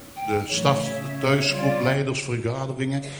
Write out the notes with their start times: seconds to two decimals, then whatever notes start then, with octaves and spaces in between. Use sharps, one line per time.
0.16 G5
0.49 A2 E3 F#3 C#5
0.83 C#3 C#5 E5
1.50 G3 F4 D5